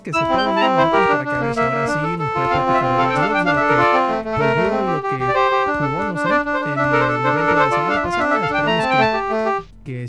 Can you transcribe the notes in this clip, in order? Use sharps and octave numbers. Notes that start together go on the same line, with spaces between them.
E4 E6
C4
G6
E4
A5
C4 A#5
E4 C5
G4 A#4
D4
D4
A#3
A#3 E5
A#3
D4
A4
A4
F4
C4 F5
F4
E5
C4
A4 F5
G5
D4
F5
D4
G5
D4 F5
E5
A4
A#4
F4 D5
C4
A3
A3
A4
A3 A#4
A3
C4
G4
G4
G4
D5
G4 C5
G4
D4
A4
D4
D4
C5
D4 D5
D4
C5
D4
D4 E5
A4 A#4
C5
A4
D4 C5
A#4
A4
A#4
A4 C5
F4 D5
D4 F5
E5
F4
F5
D4 E5
E5
A4
F5
D4 G5
A3 A#5
C4 A5
G5
A3 A5
G4
A3
G4